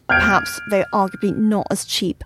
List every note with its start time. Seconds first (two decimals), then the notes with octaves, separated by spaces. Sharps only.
0.09 F6 G6 G#6 D7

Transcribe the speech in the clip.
perhaps they're arguably not as cheap